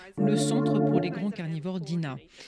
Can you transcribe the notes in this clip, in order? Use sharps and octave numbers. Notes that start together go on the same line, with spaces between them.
D3 A3 C#4 F4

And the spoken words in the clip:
le Centre pour les grands carnivores d'INA.